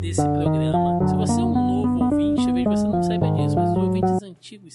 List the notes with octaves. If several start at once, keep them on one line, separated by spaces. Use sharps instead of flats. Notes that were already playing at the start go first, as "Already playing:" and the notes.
Already playing: F#2
D3
D#3
F3
F#2 D3 F#3
A#3
B3
B3
B3
D4
B3
G#3
F3
G#2 D#3
D3
F3
F#3
F#3